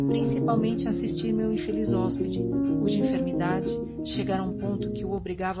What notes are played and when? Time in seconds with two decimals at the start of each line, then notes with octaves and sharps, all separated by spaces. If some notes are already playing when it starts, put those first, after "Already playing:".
Already playing: C#3
0.08 A#3
0.25 C3
0.41 D#3
0.57 F3
0.74 C#4
0.90 F3
1.06 D#3
1.22 F4
1.38 F4
1.55 D#4
1.72 D#4
1.87 A#2
2.03 C#4
2.20 F#3
2.36 A#2
2.52 C#4
2.68 D#3
2.85 G#3
3.00 C4
3.17 C4
3.33 D#3
3.49 A#3
3.66 A#3
3.82 A#3
3.98 D#4
4.14 C3
4.30 C3
4.46 G#3
4.63 A#2
4.79 G#3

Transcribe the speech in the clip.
principalmente a assistir meu infeliz hóspede, cuja enfermidade chegara a um ponto que o obrigava